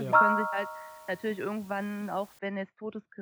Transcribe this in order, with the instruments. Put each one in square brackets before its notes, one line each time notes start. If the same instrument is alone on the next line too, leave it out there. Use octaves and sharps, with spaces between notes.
[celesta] D#5 A#5 C#6 E6 F6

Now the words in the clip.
Ja. Sie können sich halt natürlich irgendwann, auch wenn jetzt totes